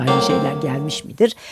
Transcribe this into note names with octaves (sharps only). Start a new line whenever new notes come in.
A2 F#3 A#3 C4
C4